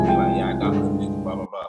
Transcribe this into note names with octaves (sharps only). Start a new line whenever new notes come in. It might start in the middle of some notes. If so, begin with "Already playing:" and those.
Already playing: C2 C3 F3 G#3 G#5
G5
G2 D3 G#3